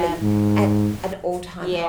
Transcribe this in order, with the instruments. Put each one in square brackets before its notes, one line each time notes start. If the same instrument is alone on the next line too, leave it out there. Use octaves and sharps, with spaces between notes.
[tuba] G#2